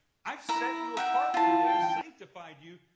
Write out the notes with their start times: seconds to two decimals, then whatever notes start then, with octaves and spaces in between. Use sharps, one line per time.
0.49 E4 A#5
0.97 E5 F#5 G5
1.34 E4 F4 A5
1.66 G5